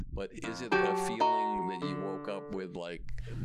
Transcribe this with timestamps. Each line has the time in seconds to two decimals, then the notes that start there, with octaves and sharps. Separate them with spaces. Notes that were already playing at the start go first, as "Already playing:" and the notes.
0.44 F2
0.72 F#3 F#4 G4 A5
1.20 F#4 D#5 A#5
1.82 D3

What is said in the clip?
but is it a feeling that you woke up with like